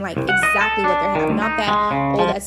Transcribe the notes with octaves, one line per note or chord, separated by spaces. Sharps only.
C2
F#5
D#5
A4
D4
D#3
D2
D#4
G#3
C#3
F3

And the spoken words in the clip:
like exactly what they have. Not that, oh, that's